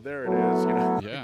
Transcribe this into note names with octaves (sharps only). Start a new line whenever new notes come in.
F#3 A3 B3 E4 A4